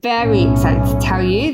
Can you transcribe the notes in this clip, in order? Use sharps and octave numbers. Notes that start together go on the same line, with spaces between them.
B1 A2 C#4